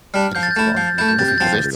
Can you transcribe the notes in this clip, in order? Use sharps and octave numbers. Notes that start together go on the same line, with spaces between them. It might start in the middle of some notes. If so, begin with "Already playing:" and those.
G3 D4 F6
F3 G6
A6
G6
A3 E4
F3 G6
A6
A3 E4 G6
G6
C3 A6
G6
F3 C4 F4 A6